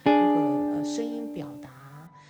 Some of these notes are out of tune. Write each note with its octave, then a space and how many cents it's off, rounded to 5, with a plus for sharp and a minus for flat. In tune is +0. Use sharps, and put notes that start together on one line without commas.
D4 +0 G#4 +0